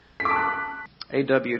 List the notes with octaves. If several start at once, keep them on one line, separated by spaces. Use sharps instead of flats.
B6
D6
A5
F#6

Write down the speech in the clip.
A.W.